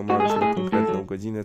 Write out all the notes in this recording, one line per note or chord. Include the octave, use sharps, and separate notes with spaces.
A2 F#4
G#4
G#3 A4
A4
A2 G#4
F#3
A2 A4
F#3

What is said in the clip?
umawiasz na konkretną godzinę,